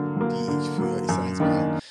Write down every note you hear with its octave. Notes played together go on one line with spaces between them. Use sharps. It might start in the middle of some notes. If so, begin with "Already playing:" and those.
Already playing: D3 F#3 A#3
F#3 A#3
D3
F#3 A#3
F#2
D#3 A#3 D4